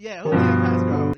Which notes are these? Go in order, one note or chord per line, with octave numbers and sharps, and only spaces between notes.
D#3
G2 B2 F3
D3